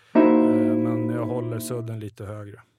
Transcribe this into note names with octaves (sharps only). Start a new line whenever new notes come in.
A#3 D#4 E4 F#4 C5 E5